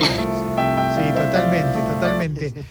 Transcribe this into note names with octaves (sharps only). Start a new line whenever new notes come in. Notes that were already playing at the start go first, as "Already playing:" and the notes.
Already playing: C2 C3 F3
A3
C3 E5 G5
E5 G5
C2 D5 F5
C5 E5
F3 D5 F5
A3
D5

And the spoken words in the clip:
sí. Totalmente, totalmente.